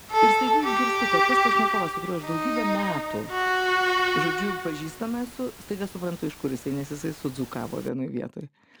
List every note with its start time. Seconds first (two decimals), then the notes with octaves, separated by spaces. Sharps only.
0.11 A4
0.65 G4
2.24 D#4
3.31 F#4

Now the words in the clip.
ir staiga išgirstu, kad tas pašnekovas, su kuriuo aš daugybę metų, žodžiu, pažįstame esu, staiga suprantu, iš kur jisai, nes jisai sudzukavo vienoje vietoje.